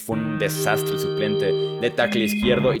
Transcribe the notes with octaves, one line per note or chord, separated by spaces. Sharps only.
D#3
G4
G#3
C#2 D3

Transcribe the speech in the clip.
fue un desastre el suplente de tackle izquierdo y